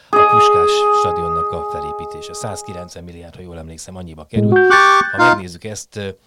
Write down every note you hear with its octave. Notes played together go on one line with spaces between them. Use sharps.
G#4 D#5
A2 G#3
F#4 G6
G4 C#6 D6 F#6 G6 A6
D#4 F4 F5